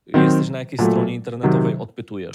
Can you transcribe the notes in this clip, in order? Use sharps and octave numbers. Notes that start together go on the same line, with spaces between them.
D#3 F#3 C4
A#2 F#3 A3
C3 D#3 F#3